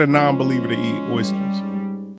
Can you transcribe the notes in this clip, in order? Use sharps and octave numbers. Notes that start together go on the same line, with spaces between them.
F3 G#3 C#4
A1 G3
G#2